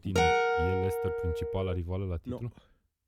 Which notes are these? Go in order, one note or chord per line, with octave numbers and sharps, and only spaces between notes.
A#4 F#5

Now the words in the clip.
tine, e Leicester principala rivală la titlu? Nu.